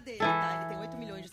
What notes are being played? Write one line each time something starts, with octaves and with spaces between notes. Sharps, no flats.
E3 E4 A4